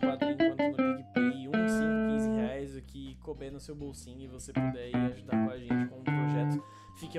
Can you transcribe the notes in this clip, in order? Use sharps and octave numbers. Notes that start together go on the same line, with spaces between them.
C4
D4
E4
D4
C4
B3
A3
C3
B2
A2
B2
D3